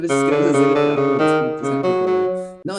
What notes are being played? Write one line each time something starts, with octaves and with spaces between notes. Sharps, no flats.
C#3
D3
C#3
D3
C#3
D#3
C#3
F#3
F#3